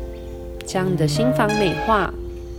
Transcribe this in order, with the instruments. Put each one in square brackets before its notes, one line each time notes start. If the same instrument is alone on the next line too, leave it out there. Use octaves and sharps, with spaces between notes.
[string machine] D3
[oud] D#4
[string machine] A4 C#5 G5 [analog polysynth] G#5